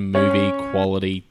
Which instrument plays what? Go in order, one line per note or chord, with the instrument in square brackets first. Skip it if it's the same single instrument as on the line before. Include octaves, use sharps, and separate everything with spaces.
[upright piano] C#4 C#5